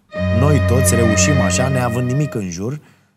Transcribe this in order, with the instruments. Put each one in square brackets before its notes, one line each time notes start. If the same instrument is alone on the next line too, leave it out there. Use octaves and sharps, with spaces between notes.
[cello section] F#2 D#5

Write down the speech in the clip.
noi toți reușim așa, neavând nimic în jur,